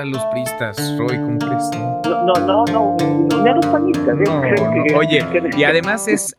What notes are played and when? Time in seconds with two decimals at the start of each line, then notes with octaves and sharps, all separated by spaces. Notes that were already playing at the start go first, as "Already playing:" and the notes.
Already playing: A4
0.14 A3
0.46 A4
0.77 D3
1.08 D3
1.41 A#3
1.72 F3
2.04 A#3
2.35 G2
2.67 F3
2.99 D3
3.30 A#3
3.62 G2
3.94 F2
4.26 G3
4.57 E3
4.89 E3
5.20 F2
5.52 G3
5.83 G3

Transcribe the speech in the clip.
a los priistas, Roy, ¿cómo crees? No, no, no, no, no ni a los panistas. ¿eh? No, no. Oye, y además es